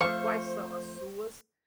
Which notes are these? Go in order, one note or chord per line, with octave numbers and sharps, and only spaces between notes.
F2 F3 A3 C5 F5 C#6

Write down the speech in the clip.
quais são as suas,